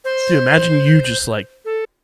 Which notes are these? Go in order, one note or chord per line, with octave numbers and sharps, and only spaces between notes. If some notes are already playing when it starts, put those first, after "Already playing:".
C5
A4